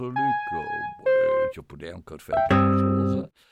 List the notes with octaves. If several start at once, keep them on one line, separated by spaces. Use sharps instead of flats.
G#5
C5
E5 G5
G2 G3 C4 C#5 D#6 E6